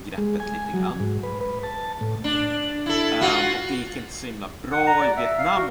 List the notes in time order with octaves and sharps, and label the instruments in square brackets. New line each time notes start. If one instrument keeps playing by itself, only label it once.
[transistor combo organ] G#3
G#5
F#3
G#2
B4
B4
A5
A2
[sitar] D4
E4 A4
F4 F#4
[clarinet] F#5
A#5
D5
E5
F5
F#4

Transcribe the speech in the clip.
greppet lite grann. Um, och det gick inte så himla bra i Vietnam